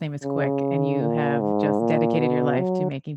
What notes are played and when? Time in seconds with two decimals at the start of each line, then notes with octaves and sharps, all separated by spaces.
0.23 C#3
1.01 A#2
1.41 G#2
1.80 A#2
2.19 B2
2.58 F#3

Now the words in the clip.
name is Kwik, and you have just dedicated your life to making